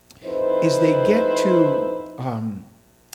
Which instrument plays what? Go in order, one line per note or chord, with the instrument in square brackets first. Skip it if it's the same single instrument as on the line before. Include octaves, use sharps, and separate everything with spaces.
[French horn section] F2 D#4 E4 B4 C5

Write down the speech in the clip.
is they get to um,